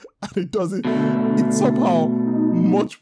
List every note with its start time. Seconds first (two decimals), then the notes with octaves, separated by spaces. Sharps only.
0.85 B2 D3 A3
2.25 D#4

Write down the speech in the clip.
And it doesn't, it's somehow much